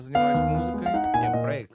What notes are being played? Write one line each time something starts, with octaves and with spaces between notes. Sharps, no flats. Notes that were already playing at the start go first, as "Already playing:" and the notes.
B3 F5
D#2
B3
G#3
F5
D#4 F#5
F#5
A#2 G#5
F#5
A#2 D#5